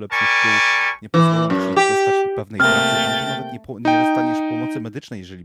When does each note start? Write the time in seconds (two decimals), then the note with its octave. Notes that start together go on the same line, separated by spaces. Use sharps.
0.11 G3 A#4 G#5 A5 C#6
1.14 E3
1.50 F#2
1.76 G4
2.60 C3 A3 A#3 G5 F6 A6
3.85 D#4 G5